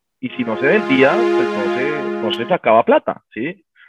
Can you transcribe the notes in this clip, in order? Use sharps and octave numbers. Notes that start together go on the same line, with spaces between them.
G#3 F4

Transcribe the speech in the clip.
Y si no se vendía, pues no se, no se sacaba plata, ¿sí?